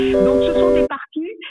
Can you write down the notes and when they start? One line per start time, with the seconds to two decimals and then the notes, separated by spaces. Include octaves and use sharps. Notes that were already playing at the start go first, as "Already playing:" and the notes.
Already playing: C4 G4
0.14 B4 D5
0.55 C4 G4 B4 D5